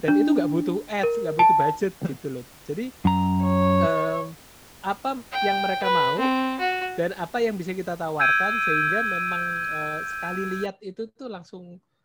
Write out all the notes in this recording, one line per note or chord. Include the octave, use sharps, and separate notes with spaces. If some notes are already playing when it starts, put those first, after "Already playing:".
D4
A#4
A5
F#2 A#5
C#5
G5
B4
C4
F#4
E6 G6 G#6 D7 D#7